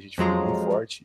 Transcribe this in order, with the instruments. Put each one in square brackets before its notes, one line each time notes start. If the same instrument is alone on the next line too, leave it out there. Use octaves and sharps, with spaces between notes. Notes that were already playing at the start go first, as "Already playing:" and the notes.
[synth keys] F2 F3 F#3 G#3 F4 A#5